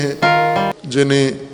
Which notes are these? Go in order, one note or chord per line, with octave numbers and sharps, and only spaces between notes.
D#3 F4 A#4
G3